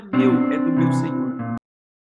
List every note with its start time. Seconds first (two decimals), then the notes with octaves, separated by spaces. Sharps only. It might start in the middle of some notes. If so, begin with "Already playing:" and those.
0.13 B2 C4 D4
0.77 C3 E3
1.39 A#2